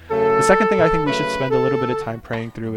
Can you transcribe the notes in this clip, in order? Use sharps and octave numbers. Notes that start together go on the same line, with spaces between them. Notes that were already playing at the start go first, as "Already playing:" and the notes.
F#2 C#3 A3 A4
F#2 C#3 A3 B4
A4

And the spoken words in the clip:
The second thing I think we should spend a little bit of time praying through